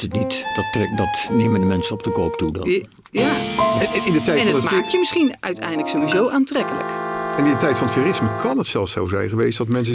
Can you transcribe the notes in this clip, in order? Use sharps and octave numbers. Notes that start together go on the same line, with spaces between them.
C4
A5
G#5
A#4
A#4
C#2 A#3 A4 G5
E5 C6
A5
A2
C#4 D#4 F4
D#3 D#7
F#6 E7
E3 A3 F4 G4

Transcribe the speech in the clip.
het niet. Dat, trek, dat nemen de mensen op de koop toe dan. Ja. Ja. En, in de tijd en van het het maakt je misschien uiteindelijk sowieso aantrekkelijk. En in de tijd van het verisme kan het zelfs zo zijn geweest dat mensen